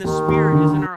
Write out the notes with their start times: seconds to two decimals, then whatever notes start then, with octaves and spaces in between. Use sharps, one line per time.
0.03 D#2 D#3
0.28 D#2
0.52 D3